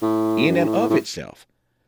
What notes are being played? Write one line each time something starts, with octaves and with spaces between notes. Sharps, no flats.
A2
F#2
G2
A2
A2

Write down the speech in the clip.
in and of itself,